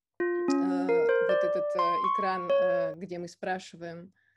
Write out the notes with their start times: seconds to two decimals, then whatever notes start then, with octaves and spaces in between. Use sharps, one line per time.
0.20 F4
0.48 C#4
0.89 A#4
1.09 C5
1.29 D5
1.79 C6
2.04 C#6
2.50 C#5